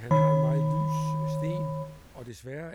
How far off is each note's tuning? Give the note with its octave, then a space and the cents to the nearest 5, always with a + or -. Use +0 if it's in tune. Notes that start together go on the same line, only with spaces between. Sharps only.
D#3 +0 C#5 -25 B5 +10